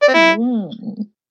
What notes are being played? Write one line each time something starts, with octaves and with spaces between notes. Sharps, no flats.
D5
C4
E4